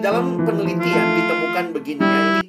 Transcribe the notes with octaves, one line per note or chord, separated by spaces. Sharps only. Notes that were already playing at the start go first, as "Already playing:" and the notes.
Already playing: A3
F3
E3
F3
F4
A3
G3 E4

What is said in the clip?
dalam penelitian ditemukan begini ya, ini